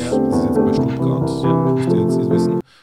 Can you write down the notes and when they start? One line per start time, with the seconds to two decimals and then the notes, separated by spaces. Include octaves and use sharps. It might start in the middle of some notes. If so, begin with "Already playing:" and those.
Already playing: E2
0.11 D3 A3 C4 G4
0.32 E2
0.54 D3 A3 C4 G4
0.77 C2
0.99 C3 E3
1.21 C2
1.43 C3 E3
1.65 C3
1.87 F3 A3
2.09 C3
2.31 F3 A3